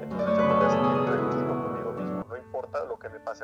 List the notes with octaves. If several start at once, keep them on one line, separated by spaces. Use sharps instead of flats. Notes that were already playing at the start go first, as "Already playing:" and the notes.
Already playing: D3 A3
F#2
D5
A3 C#5
C#3 B4
A4
E2 G#4
A4
B2 G#4
G#2 G#4
F#4
G#3
E4
B2
B2
A2
A2
F#3 D4